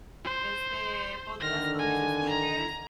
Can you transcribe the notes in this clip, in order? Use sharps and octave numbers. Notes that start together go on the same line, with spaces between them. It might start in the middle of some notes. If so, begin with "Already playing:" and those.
C5
D3 D#3 F6 A#6
G#5
A#5